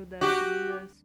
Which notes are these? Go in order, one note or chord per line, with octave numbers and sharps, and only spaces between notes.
F#4 G4